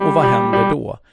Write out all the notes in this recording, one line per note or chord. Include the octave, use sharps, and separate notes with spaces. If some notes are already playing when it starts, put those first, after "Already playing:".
Already playing: G3
G3
G3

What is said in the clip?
Och vad händer då?